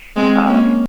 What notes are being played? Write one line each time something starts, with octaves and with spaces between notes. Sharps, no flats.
G#3 C4
A#3 C#4